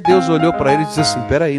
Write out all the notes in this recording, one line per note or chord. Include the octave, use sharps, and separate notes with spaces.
G#5
C4 F5
F5
G#3
G#5
G#2 F5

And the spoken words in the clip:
Deus olhou para ele e disse assim: peraí,